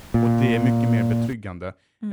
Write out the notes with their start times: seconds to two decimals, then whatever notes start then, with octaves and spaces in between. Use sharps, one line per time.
0.14 A#2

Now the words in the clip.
Och det är mycket mer betryggande mm.